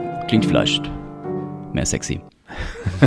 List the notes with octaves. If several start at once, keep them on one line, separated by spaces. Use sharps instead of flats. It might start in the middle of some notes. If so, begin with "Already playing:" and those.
Already playing: D#2 C#3 E3 F4
G2 D3 F3
G2 D3 F#3 F#4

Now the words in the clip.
Klingt vielleicht mehr sexy.